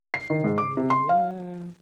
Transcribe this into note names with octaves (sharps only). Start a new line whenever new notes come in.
C7
D#3
G#2
D6
C3
C6
F5